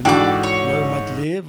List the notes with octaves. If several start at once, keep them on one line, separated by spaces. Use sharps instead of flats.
G#2 D3 E3 D4 F#4 G5 D6
C#5